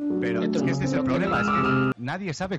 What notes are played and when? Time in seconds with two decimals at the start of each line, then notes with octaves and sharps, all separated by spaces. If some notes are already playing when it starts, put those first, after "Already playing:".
Already playing: D4
0.10 F#3
0.34 A3
0.58 C#3
0.84 C4
1.08 F3
1.27 E6
1.32 G#3 D#6 F6
1.48 D6 E6
1.56 C3
1.64 D#6 F6